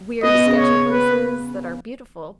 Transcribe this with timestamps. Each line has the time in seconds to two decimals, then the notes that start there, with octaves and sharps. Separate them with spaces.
0.23 B3 D#5
0.34 B3
0.46 C#3
0.58 C#5
0.91 B4